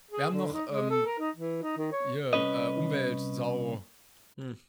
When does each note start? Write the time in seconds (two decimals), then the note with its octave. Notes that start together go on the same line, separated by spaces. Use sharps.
0.11 G#4
0.32 D3
0.53 D#4
0.70 G#3
0.90 A4
1.06 A#4
1.19 D#4
1.36 E3
1.62 D#4
1.77 D#3
1.92 C#5
2.33 C2 C#4 B4 D#5